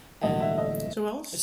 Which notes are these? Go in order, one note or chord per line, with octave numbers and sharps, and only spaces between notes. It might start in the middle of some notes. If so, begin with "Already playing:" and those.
B1 A2 E3 G3 A#3 D#5
E5
D#5